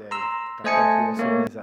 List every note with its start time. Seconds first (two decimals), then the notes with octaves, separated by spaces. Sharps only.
0.11 A#5 C6 E6
0.64 A3 C5 D#5 G#5 A5 C#7
1.17 A3 A#3 C#5